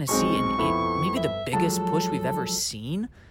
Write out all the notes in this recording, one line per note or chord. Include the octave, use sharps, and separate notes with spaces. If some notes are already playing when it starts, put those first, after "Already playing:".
B1 G#3 C4 C#6
F2 B3 E4 A4
E5
F3 F#3 G#3 A4 A5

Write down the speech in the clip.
to see an maybe the biggest push we've ever seen